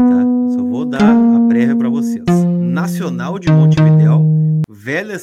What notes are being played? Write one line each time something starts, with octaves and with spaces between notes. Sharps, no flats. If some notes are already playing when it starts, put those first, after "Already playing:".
Already playing: B3
G#3
A#3
F3
D#3
D#3